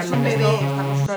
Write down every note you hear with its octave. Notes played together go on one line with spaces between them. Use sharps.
C#3
C#3
C#3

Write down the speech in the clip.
es un bebé, esto- está con sus o sea,